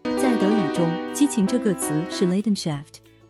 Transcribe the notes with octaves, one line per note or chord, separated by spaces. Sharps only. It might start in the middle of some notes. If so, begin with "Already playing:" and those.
B3 D#4
G4
D#4 F#4
D#4 F#4
G4
D#4 F#4
B3 D#4
C4 E4
D#4 F#4
E4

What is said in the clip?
在德语中，激情这个词是 l e i d e n s h a f t